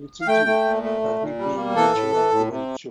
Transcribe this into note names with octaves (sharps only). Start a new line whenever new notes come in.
F5
A3 G5
A3
A#2
A3
A#2
A#2
G3
A#3
E3 A4
A2
E3
A2
C3